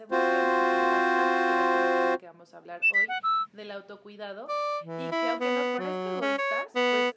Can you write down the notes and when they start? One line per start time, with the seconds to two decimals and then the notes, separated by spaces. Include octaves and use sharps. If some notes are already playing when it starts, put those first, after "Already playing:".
0.11 C4 F4 F#4 C5
2.83 E7
2.94 B6
3.08 F#5
3.23 E6
4.48 D5
4.83 E3
5.12 E4
5.41 B3
5.79 F#3
6.22 C#4
6.38 C#5
6.76 B3